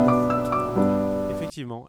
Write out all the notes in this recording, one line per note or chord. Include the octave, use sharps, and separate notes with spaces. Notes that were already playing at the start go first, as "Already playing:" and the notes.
Already playing: B2 B3 D4 E5
D6
E6
D6
G2 G3 B3 D4